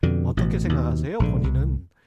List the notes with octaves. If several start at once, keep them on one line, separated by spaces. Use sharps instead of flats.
F2 B2 D3
A1 B2
D#2 B2
A#1 G#2 D3
C2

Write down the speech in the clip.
어떻게 생각하세요? 본인은